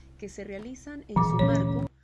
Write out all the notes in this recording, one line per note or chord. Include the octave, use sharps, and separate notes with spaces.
A#2 E3 D6
D2 E3 C#4 C#5